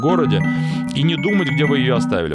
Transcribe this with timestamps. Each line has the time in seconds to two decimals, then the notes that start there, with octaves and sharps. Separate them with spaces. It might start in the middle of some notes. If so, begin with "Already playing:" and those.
Already playing: D#6
0.09 B3
0.25 D#3
0.40 F#3 B3 B6
0.56 D#3
0.71 F#3 B3
0.87 F#3
1.03 C#4
1.18 F#3 C#7
1.28 B6
1.33 C#4
1.39 B6
1.49 D#3 C#7
1.64 F#3 B3 B6
1.80 D#3
1.95 F#3 B3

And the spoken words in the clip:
городе, и не думать, где вы ее оставили,